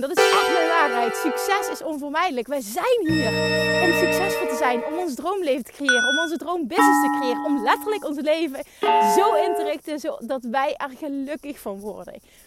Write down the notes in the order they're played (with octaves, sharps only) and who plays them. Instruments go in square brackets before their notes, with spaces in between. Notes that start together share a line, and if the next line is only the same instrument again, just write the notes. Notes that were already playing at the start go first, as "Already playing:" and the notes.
[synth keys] G4 A4 B4 F#5 G5 F6
[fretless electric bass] B1 [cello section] D4 A#4 D#5 [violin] A#6 E7
[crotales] F#6
[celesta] D4 G#5 B5 C#6 E6 A#6
[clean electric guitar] G#4 F5 A5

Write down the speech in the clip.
Dat is echt mijn waarheid. Succes is onvermijdelijk. Wij zijn hier om succesvol te zijn, om ons droomleven te creëren, om onze droombusiness te creëren, om letterlijk ons leven zo in te richten zodat wij er gelukkig van worden.